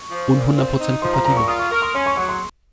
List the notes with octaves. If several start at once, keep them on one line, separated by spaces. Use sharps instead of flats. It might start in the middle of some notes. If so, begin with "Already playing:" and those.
Already playing: C#6
F3
A#2
C4
D#4
F3 C6
A#5
A#2 A#5
C#6
F4 D#6
C#6
A#4 C#6
C6
C#4 C6
C#6
F#3 C#6
C6